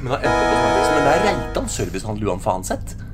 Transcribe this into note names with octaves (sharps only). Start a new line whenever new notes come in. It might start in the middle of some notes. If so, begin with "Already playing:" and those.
B3 E4 A#4 D#5 G#5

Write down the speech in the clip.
Men har endt opp hos Narvesen. Men det er Reitan servicehandel Fanseth.